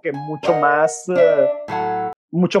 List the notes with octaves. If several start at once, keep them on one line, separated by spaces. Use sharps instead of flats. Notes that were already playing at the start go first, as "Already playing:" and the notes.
G#5
A#4 C5 D5 D#5 F#5
D4 E5
A2 F#3 A4 F#5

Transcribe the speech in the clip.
que mucho más, eh, mucho